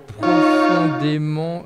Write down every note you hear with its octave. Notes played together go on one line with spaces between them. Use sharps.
D#4 F4 C#5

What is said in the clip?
profondément.